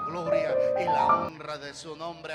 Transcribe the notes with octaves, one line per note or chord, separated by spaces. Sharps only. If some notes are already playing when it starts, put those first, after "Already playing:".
Already playing: D#6
D5
D#5
C5
D5
G5
A5
A#5
D6